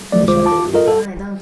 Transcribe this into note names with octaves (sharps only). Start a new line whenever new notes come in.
C2 F3 F#3 A3 D5
C2 D#3 G#3 F4 C5 D6
F4 A5 D6
F4 A4 A#4 D#5
A4